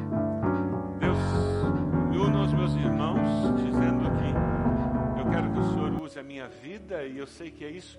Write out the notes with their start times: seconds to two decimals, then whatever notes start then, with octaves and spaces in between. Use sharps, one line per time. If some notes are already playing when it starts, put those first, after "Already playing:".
Already playing: G2 D3 A3 E4
0.11 G2 D3 A3 E4
0.42 G2 F#3 C#4
0.72 G2 F#3 C#4
1.02 F#1 F#2 C#3
1.33 F#1 F#2 C#3
1.62 E2 D3 F#3 C#4
1.93 E2 D3 F#3 C#4
2.23 D2 D3 A3
2.53 D2 D3 A3
2.83 A2 E3 A3 D4
3.14 A2 E3 A3 D4
3.43 B1 B2 G3 C#4
3.73 B1 B2 G3 C#4
4.04 F#1 E2 B2
4.34 F#1 E2 B2
4.65 C#2 B2 A3
4.95 C#2 B2 A3
5.25 A1 A2 F#3 C#4
5.56 A1 A2 F#3 C#4